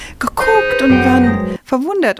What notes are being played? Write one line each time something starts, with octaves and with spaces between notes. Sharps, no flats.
D#4 C5
G#4
B4
F#2 G5
G#3 A#6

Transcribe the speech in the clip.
geguckt und waren verwundert.